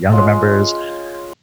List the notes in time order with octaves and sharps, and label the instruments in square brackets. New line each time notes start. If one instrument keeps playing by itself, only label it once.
[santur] G#3 C#4 F4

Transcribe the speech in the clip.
younger members.